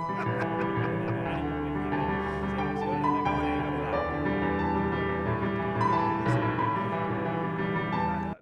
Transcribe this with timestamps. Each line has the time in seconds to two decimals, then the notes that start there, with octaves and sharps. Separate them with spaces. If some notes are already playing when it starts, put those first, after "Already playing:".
Already playing: E3 B5
0.09 G3
0.26 A1
0.42 E3
0.58 G3
0.76 A1
0.93 A1
1.09 A1
1.25 D2
1.42 D3
1.59 D3
1.75 G3
1.92 D2 A5
2.08 G3
2.26 D2
2.43 G3
2.58 D3 G5
2.76 D3
2.81 A5
2.92 D3
3.04 B5
3.09 D3
3.25 D2 G5
3.43 D3
3.59 D2
3.75 D3
3.92 E2 D5
4.08 D3
4.25 G3
4.42 E2
4.59 E2 A5
4.75 G3
4.92 G3
5.09 E2
5.26 A2
5.42 G3
5.59 E3
5.75 A2
5.81 B5
5.93 E3 A5
6.09 E3
6.26 B1
6.42 A2
6.58 A2 B5
6.76 G3
6.92 E3
7.09 A1
7.25 E3
7.42 G3
7.58 G3
7.76 G3
7.92 E2 A5